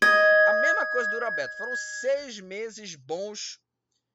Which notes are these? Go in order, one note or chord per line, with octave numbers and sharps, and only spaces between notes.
D#5 G#6